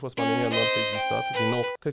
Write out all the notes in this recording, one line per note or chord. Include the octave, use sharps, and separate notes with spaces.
C#4
C5 D#5
G5
B4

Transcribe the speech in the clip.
fost pandemia nu ar fi existat. Din nou, cred